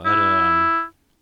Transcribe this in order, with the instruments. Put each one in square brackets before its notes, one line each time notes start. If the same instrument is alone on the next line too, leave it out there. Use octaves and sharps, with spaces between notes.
[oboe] E4